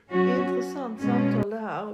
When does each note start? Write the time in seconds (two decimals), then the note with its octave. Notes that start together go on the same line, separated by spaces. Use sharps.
0.10 F#3 C#4 F#4
0.99 B2 G#3 C#4